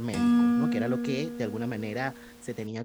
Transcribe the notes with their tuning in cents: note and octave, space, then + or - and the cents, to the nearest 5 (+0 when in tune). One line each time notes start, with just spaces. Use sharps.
A#3 +40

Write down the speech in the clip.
médico, ¿no? Que era lo que de alguna manera se tenía